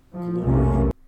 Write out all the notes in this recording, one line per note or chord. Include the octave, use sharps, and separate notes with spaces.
F3
B1 F2 C3 A3 A#3 C#4